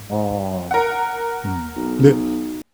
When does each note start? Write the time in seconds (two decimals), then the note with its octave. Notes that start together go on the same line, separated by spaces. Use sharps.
0.71 A#4 F#5
1.76 B1